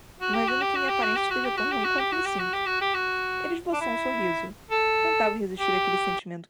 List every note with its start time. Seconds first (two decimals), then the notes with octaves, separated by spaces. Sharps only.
0.21 F#4
0.34 G4
0.48 F#4
0.62 G4
0.76 F#4
0.89 G4
1.03 F#4
1.16 G4
1.30 F#4
1.44 G4
1.57 F#4
1.72 G4
1.84 F#4
1.99 G4
2.12 F#4
2.26 G4
2.39 F#4
2.53 G4
2.66 F#4
2.81 G4
2.94 F#4
3.73 D4
3.81 E4
4.71 A4
5.60 G4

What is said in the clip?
Imagino que minha aparência esteja tão ruim quanto me sinto. Ele esboçou um sorriso. Tentava resistir àquele sentimento